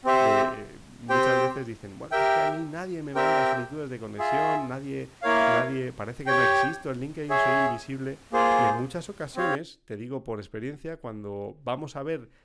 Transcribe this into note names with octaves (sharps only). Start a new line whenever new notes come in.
C4 G4 C5 E5
C4 G4 C5 G5
G4 A#4 E5 G5
C4 G4 A#4 E5 G5
F4 G#4 E5
A#3 E4 A#4 C#5 F5
G4 C#5 G5
G#4 C#5 E5
A#3 F4 G#4 C5
C4 G4 C#5 F5